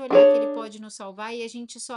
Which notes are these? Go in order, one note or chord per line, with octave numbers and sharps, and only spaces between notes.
D4 G#4 C#5